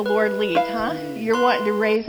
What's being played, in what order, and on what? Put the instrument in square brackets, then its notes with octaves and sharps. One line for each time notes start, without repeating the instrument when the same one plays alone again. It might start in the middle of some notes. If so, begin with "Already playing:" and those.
[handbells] B4
[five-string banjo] E4 F5
[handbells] B4 C6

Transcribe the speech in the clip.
Lord leads, huh? Indeed. You're wanting to raise